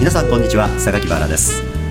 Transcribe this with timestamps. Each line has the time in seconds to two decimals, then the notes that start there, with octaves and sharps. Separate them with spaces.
0.18 B4
0.28 A#4
0.38 C5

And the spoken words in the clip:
皆さんこんにちは榊原です。